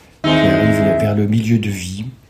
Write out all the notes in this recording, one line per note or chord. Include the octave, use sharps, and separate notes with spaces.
D#2 D#3 E3 G#3 C4 D#4 E5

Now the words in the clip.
qui arrive vers le milieu de vie.